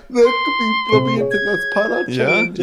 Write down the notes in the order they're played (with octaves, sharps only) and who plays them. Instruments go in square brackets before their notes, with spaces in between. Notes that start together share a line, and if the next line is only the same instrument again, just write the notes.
[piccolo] C6
[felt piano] C3 C4
G#4 C#5
[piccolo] G#6
D7